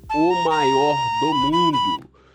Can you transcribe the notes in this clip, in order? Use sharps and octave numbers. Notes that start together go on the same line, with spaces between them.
A5
A#5
A#5
B5
B5
B5